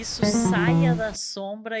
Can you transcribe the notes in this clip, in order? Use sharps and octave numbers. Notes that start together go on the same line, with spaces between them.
G#3
A#3
F#3
F3
E3